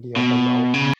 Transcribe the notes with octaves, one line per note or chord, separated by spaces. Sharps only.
B2
C#3